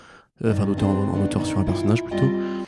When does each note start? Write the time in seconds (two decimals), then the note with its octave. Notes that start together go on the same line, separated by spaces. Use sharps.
0.46 G2 D#3 D#4
0.77 B3 C4 D4 G#4 B4 C5
1.13 D#3 B3 D4
1.37 B2 D#3 D#4
1.67 E4 F4 F#5 G5
2.11 G3 C4 F4 G4 D#5 G5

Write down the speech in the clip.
euh, enfin d'auteur en, auteur sur un personnage plutôt.